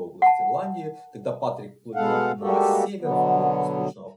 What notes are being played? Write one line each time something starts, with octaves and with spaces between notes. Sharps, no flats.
F#5 A5
B2 G#3 B3 A4 F5 F#5
G3 G#3 A#3 F#4 G4 A4
B2 D3 F#3 B3